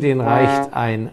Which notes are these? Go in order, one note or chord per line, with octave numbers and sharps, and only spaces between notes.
C#3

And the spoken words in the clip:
denen reicht ein